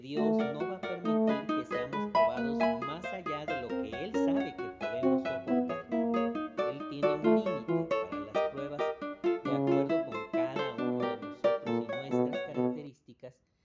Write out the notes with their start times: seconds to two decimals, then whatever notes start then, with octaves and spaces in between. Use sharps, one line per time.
0.17 A3 F#4
0.39 A#4 D5 F#5
0.60 F#4
0.83 A#4 D5 F#5
1.04 A3 D#4
1.27 G#4 B4 D#5
1.49 D#4
1.71 G#4 B4 D#5
1.93 G#3 B4
2.15 E5 G#5 B5
2.37 A#3 B4
2.60 E5 G#5 B5
2.82 G#4
3.04 C5 F5
3.26 G#4
3.48 C5 F5
3.69 C4 A#4
3.92 C#5 F#5
4.14 C#4 A#4
4.36 C#5 F#5
4.58 F#4
4.81 B4 E5 G#5
5.03 C4 F#4
5.25 B4 E5 G#5
5.48 B3 E4
5.69 G#4 C#5
5.91 A#3 E4
6.14 G#4 C#5
6.35 D#4
6.57 F#4 A4 D5
6.80 D#4
7.02 F#4 A4 D5
7.24 A3 F4
7.46 A4 C#5
7.68 E3 F4
7.91 A4 C#5
8.12 D4
8.35 G4 A#4 D#5
8.57 D4
8.79 G4 A#4 D#5
9.01 D4
9.24 F4 A4
9.45 C#3 D4
9.67 F4 A4
9.89 E4
10.12 A4 C5
10.33 E4
10.56 A4 C5
10.78 B2 D4
11.00 G4 A#4 D5
11.22 D4
11.44 G4 A#4 D5
11.66 A#2 A4
11.89 C#5 F#5
12.10 B2 A4
12.33 C#5 F#5
12.54 B2 A4